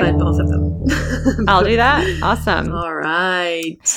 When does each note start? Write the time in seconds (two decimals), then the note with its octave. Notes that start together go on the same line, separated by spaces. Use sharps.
0.02 E2 G2 D3
0.80 D#1